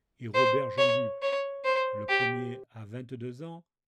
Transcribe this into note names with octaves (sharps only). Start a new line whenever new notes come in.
C5
C#5
C#5
C5
G4